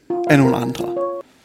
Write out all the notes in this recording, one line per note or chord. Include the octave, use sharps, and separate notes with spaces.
F4
F5
A#4
G#5
F4
C#5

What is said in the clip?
af nogle andre.